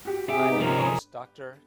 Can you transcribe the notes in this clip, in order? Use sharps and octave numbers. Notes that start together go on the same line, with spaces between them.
F#4 G4
C3 G4 G#4 E5
G#2 B3 D#4
C3 F3 C#4 A#4
G#4 A#5 B5